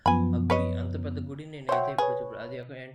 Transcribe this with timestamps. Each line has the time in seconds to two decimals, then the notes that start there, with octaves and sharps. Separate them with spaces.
0.06 F#2 F3 B3 G#5 B5
0.50 B4 C#5 D#5
1.69 F#3 C5 C#5 E5 G5
1.98 G#4 B4 C#5